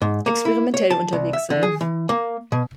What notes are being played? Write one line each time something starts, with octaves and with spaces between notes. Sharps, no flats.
G#2
A#3
E4
C#5
A5
C2
E5
D3
G#4
E3
A#3
B2